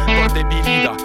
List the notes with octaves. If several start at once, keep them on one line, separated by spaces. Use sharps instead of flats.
A3
B3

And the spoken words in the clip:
por debilidad.